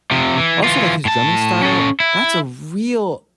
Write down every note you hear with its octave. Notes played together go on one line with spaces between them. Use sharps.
C3 F3
E3
E3 F4
A2 A5
C#4 A4
E4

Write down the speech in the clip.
also like his drumming style. That's a real.